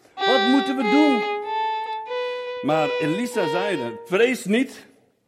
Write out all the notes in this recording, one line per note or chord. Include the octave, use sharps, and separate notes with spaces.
G4
G#4
A4
B4
B4
A#4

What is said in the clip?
wat moeten we doen? Maar Elisa zeide: Vrees niet,